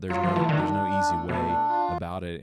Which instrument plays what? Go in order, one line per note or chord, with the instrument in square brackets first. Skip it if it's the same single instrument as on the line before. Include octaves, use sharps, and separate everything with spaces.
[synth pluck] F#3 [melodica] F4
[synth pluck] F3
[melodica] A3
[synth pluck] E3
[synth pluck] D#3 [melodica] D4
[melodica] D4
D4
A3
[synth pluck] B2 [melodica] A3
[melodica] D4
F4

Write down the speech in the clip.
There's no, there's no easy way about it.